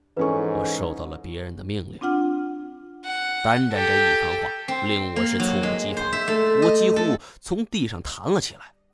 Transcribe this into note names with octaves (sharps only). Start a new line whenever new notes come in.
G#2 E3 C#4 A4 B4 C#6
C4 D4 F4 F#5 F6
F#5
G4 A4
C4
A#3
F#3
G#3
C5
E5
A3
D#5
A4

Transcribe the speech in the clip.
我受到了别人的命令。单战这一番话。令我是猝不及防，我几乎从地上弹了起来，